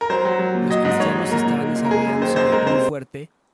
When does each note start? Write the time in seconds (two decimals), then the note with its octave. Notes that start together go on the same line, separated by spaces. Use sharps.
0.01 A#4
0.10 F#3 C5
0.25 F#3
0.39 F#3
0.55 A#2
0.70 F#3 D#5
0.85 G#2 D#5
1.00 G#2 C#5
1.16 F#3
1.31 A#2 A#4
1.45 A#2
1.61 G#3
1.76 A#2
1.85 A#4
1.91 G#3 G#4
2.07 F#2
2.21 D#3 C5
2.36 F#2 C5
2.52 G#3 A#4
2.66 C3 C5